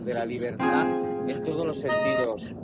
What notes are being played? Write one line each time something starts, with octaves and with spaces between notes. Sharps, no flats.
C4 F4 G#4
D#5 A#5